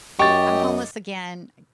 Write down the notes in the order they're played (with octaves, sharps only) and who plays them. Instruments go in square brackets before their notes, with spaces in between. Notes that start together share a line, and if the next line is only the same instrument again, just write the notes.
[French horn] F#2 [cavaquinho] G4 [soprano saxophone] D#5 [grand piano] C#6 A6